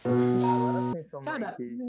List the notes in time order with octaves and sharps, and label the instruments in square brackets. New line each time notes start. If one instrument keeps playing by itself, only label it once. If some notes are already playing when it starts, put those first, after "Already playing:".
[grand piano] B2 [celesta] B4
[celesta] A#5